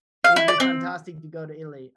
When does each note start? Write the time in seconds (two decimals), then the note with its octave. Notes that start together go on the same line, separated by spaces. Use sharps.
0.24 F5
0.36 E4
0.48 D5
0.60 C4